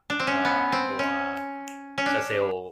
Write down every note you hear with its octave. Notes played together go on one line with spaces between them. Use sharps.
D4
C4
C#4
B3
C4
C#4
C#4
D4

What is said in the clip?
เอ่อตัวชาเซล